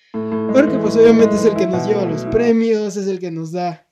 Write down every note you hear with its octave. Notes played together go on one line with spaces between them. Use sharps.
A2
A2
G#3
E3
A2
A2
G#3
E3
E4
B2
A3
F#3
E4